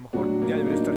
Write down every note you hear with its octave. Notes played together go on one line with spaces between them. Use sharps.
A2 F#3 D4 F#4
A#3 D4
D#4
A#3 D4